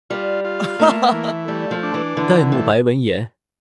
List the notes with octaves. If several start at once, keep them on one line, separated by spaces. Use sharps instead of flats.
G3 F4
F4
A3 A#3
E3
G3 A3
F3
D4
E3
D3 E3
C3 A3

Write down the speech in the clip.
哈哈哈！戴沐白闻言。